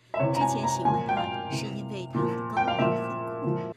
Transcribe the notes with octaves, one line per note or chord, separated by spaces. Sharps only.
E5
C3 E3 C#5
A#5
G#5
A#5
A#2 F3 G#5
G5
F5
C3 E3
A#2 F3
G5
F5
A#2 F3 E5
A#2 F3